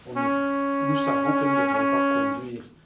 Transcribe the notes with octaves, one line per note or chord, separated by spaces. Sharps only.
C#4
C#4